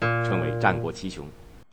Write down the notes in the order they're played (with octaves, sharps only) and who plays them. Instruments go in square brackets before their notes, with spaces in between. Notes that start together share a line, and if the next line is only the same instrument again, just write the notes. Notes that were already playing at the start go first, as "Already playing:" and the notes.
[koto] A#2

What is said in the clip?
称为战国七雄。